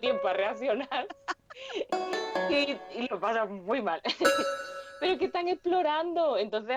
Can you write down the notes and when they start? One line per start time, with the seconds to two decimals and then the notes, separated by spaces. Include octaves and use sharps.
0.06 C#5
1.92 F#4
2.13 A4
2.35 F#3
4.25 C#5 E6 F#6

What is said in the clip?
tiempo a reaccionar y, lo pasas muy mal. Pero que están explorando, entonces